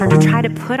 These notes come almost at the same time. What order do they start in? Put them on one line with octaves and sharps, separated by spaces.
G3 A#2 D#3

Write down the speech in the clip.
or to try to put